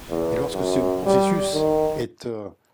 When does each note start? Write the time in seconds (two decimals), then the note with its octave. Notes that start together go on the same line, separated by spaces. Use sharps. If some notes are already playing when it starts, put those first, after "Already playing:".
0.10 E2
0.54 F#2
1.06 G3
1.53 D#3